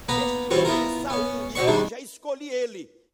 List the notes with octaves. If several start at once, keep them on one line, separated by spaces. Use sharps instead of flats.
A#3 B3 B4 A#5 B5
E3 G3 C4 F4 F#4
B3 E4 F4 A#4
B3 C#4
B2 C4 F#4 D5 C#6
D#3 G3 G#3 D4